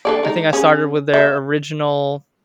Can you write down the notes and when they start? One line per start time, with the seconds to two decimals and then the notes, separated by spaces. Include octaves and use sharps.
0.05 D4 A4 D5
0.23 G#3 D#4
0.53 C#4 G#4
1.14 E5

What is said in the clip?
I think I started with their original.